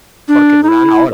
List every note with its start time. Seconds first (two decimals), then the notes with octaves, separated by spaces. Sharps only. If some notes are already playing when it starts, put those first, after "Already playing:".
0.28 D4
0.63 D#4
0.68 E4